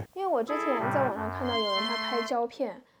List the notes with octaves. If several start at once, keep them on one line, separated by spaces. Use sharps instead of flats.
E4 G#4 A4
A2 C3 G3
F#2
C6
A3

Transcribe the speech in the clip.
因为我之前在网上看到有人他拍胶片，